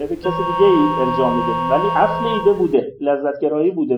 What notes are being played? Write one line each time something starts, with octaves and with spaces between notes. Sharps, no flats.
E3 C5 A#5 C#6